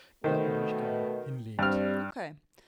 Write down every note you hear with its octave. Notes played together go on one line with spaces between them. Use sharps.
B2 D#3 A3 C5
G2 G3 C4 F6